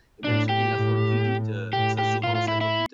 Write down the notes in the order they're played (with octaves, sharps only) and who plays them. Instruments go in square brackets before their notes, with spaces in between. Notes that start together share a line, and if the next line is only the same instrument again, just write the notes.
[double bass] A2 [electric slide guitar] D4
[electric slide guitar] G4
[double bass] A2
[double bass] A2 [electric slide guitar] G4
[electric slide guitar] G4
[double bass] A2 [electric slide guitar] F4
[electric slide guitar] F4
E4
E4